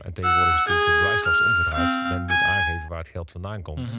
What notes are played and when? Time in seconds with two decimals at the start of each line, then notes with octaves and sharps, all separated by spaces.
0.24 F#5 E6
0.68 G#4 G#6
1.23 F6
1.74 C4 F5
2.29 G#5